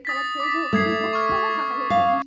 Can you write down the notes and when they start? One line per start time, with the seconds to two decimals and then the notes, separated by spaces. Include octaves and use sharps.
0.05 D#6 A6 B6
0.40 D6 B6
0.73 A3 D#6 G#6 C7
1.13 C#6 F6
1.90 F5